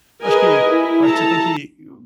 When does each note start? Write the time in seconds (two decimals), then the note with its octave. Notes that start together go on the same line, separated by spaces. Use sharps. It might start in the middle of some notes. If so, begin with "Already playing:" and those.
0.22 G#4 A#4 B4 D#5 G#5
0.63 E4
1.05 A4 A5 A#5